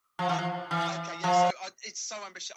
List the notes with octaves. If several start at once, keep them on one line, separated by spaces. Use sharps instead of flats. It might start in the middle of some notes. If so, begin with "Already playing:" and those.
F3
E3
F3
E3
F3